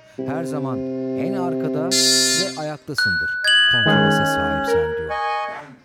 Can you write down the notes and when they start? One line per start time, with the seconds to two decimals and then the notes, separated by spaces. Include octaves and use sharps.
0.19 C3
1.92 F4
2.98 F#6
3.44 D#5 G#6 F#7
3.86 D#3 G#3 C#4
4.68 A#4
5.10 D#5 G#5 C#6